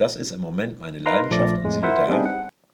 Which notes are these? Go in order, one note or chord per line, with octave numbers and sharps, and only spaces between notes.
D#4 A#4 B4 F5 A#5 C6
A#1 F3 A3 D5 A#6
F2 A2 G#3
E4 A#4 C5 E5 F#5
G3 B3 C4 D4 D#4 G#4
F#5